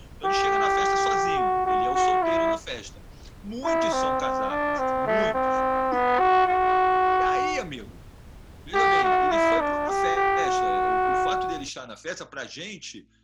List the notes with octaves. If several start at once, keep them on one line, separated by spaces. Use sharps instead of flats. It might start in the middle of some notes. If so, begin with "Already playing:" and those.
G4
F#4
F#4
F#4
E4
E4
C4
C4
D4
C4
A3
C4
B3
F#4
F#4
G4
F#4
E4
D4
G4
G4
F#4